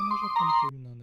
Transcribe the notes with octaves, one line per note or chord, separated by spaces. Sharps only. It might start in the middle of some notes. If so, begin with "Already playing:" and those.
Already playing: D6 D#6
C6
C6
A#5
C6